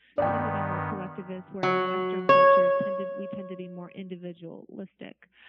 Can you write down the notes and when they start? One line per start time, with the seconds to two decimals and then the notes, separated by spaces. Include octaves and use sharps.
0.18 G2 D#3 B3 D5 G5
1.63 F#3
2.29 C#5